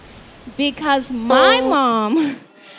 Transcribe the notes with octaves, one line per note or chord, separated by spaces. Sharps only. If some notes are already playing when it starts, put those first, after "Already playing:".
C4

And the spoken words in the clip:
Because my mom